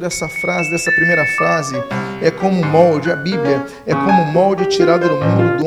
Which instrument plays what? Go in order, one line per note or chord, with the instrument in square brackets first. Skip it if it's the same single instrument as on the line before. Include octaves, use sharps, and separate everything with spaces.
[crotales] C#7
C#7
E7
A6
C#7
D6
[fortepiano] C#5
C2
G4
G#2
F#6
A#3
C#4
C#3
G#5
F#3
G4
F4
C5
A1
F4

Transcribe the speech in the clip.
dessa frase, dessa primeira frase. É como um molde, a Bíblia é como um molde tirado do mundo do